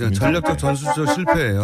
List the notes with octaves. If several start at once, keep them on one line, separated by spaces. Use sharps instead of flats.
C#4 D#4
C#4 D#4
B3 C#4
C4 D4
C4 D4
D4 E4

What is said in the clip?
예. 전략적 전술적 실패예요.